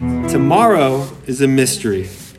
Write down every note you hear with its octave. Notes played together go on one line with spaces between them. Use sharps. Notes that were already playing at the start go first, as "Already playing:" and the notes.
Already playing: E2 B2
E4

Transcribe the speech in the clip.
Tomorrow is a mystery.